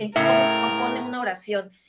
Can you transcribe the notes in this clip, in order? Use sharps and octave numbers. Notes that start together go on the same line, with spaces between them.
A2 C#3 A#4 E5